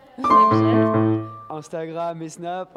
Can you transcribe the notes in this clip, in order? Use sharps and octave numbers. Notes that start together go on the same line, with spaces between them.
D6
A3 C6
A2
A3
A2